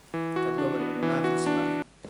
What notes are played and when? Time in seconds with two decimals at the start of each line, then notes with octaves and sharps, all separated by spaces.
0.14 E3
0.36 F#4
0.58 D4
0.80 B3
1.03 E3
1.24 F#4
1.47 D4